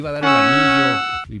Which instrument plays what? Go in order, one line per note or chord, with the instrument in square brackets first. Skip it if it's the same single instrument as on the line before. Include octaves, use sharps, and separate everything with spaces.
[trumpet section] C#4 [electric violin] F#5 E6